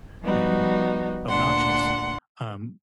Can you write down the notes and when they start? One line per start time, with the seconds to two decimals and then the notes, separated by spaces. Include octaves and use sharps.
0.23 F3 G3 B3 D#4 F#4
1.27 D2 A#2 D4 F#5 C6